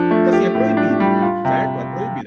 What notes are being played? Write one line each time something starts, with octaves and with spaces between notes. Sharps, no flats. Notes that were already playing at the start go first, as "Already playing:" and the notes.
Already playing: F3 D4 A4
A3
G4
A2
D4
G3
F4
C3